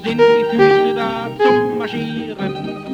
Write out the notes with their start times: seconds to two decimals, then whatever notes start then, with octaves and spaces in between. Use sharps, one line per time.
0.19 A#4
0.59 G4
1.40 G#4